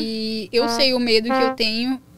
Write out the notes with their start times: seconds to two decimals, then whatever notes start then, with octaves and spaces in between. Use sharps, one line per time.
0.60 A#3
1.30 C4